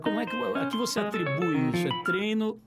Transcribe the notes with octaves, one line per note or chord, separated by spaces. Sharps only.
D#4
C5
C#4
C6
G#3
A4
C#5
A4
D#3
F3
B5
F6